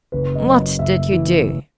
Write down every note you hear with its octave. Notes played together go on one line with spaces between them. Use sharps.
F#1 B4
D#5
F#2
F#1 E5
E3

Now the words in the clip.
What did you do?